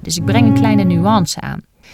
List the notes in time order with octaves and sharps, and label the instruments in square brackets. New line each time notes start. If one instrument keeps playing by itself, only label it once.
[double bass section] G#2 B2 C#4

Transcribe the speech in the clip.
Dus ik breng een kleine nuance aan.